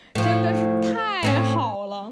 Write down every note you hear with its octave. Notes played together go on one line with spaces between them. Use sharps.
A2 F3
A2 C4 C#4